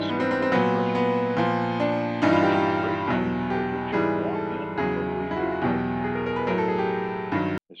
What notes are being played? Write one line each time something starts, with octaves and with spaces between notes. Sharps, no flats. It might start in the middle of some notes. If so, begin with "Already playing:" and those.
Already playing: G#2 E3 G3 D4
B3
C4
C4
C4
A#2 F#3 B3
B3
A#2 F3
D4
G2 E3 G3 D#4
F4
G4
G4
E2 B2 F#3
G4
G#2 E3 G3 G#4
A4
E2 C#3 F#3 G#4
E4
F#4
F4
F#4
E2 B2 F#3 G4
G#4
A#4
A#4
B4
A2 F#3 A#4
A4
G#4
G4
G2 D#3 F#3